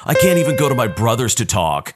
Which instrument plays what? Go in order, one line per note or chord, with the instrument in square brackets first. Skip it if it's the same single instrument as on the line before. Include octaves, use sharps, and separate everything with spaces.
[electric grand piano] C5